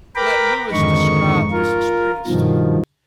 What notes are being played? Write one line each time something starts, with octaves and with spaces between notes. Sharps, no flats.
A#4 B4 G5 A#5 B5 D6
F2 G#2 D3 D#3 D#4 C#6
F4 A#4
G2 B2 D#3 F3